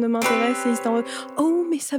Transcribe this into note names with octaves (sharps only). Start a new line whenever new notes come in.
C4 C#4 G4 B4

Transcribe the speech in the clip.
ne m'intéresse et ils étaient en mode oh mais ça